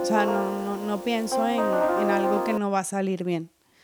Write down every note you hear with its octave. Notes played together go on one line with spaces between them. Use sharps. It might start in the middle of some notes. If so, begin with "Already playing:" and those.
Already playing: C4 D4 F4
A3
A#3
C4
D#4
D4
D#4
F4
G4
D#4
C4
A#3